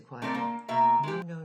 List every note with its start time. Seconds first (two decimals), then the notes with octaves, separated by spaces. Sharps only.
0.22 A3 C4 A#4 C5 D5
0.34 A#3
0.68 B2 A#3 E5 A#5
1.03 G#3 G4